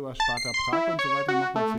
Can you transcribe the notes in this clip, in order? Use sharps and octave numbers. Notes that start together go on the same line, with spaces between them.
A5
C7
C6
E4
C#5
F#4
A3